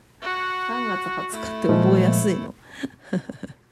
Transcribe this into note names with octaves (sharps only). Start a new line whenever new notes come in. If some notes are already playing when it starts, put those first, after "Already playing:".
F#4 F#5
A3 E4
A#2 F3 G#3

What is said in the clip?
？3月20日って覚えやすいの？